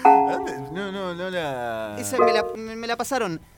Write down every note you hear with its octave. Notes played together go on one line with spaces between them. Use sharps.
C#4 G#4 F5 F#5 A5 A#5
F#4 A4 A#4 D#5 F5